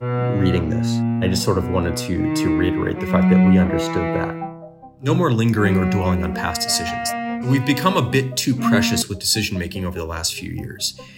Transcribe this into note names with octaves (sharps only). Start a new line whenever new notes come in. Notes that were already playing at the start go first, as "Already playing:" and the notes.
Already playing: B2
A#2
B2
D#3
F#3
E3
F#3
A#3
B3
A#3